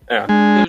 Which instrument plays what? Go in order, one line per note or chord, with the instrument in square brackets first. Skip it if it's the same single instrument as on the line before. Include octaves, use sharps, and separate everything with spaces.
[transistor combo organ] G#3 [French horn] D4